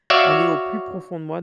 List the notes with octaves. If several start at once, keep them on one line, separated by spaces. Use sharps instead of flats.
F#4 C#5 D5 E5 F5